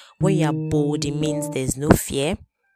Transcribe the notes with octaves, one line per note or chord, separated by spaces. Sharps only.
D#3
D4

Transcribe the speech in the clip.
When you're bold, it means there's no fear,